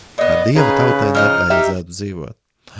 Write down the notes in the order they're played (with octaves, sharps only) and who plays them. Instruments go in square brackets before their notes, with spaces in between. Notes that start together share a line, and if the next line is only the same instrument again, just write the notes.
[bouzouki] A#2 B3 [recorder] D#5
[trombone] C#3 [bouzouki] D#4 G#4 [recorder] B4
[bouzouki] F3 D#4 D#5 [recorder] F6
[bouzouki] D#4 G4 E5